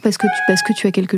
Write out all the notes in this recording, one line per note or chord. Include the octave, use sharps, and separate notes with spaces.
G5
F#5
G#5